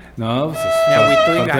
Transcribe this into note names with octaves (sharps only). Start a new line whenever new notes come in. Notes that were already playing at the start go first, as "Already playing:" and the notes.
E5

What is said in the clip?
No, pues es Me agüito parte gacho.